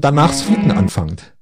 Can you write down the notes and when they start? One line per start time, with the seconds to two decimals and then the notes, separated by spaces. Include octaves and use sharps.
0.12 C#3
0.45 E3 F#3 G#3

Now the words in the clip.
danachs Flicken anfängt.